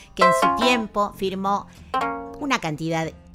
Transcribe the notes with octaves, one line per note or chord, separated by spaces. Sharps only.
C5 E5
C#4 F4
C4 E4
C4
A#3 C#4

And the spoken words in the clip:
que en su tiempo firmó una cantidad